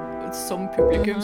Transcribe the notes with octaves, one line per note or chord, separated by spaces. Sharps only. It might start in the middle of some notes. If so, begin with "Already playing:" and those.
Already playing: E3 B3 E4 G4
B4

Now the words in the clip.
som publikum mm -hmm.